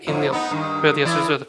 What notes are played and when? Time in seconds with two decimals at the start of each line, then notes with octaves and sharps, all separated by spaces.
0.07 F2 A2
0.32 B3 D#4
0.51 G2 D#3
1.05 E3 E4 D5